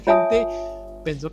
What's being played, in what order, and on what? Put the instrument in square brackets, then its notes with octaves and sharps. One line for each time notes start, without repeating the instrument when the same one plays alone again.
[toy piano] F4 C#5 E5 G#5 A5 D#6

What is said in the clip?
gente pensó